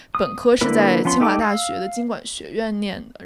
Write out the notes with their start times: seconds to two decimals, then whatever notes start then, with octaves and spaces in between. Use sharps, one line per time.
0.15 D#6
0.61 D3 A#3 E4 B4
1.05 F3 B3 C#4 C6
1.20 A3 D#4 G4 A4 D6
1.41 F5 E6